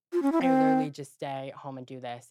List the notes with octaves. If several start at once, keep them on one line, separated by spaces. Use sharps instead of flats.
F4
C#4
E4
C4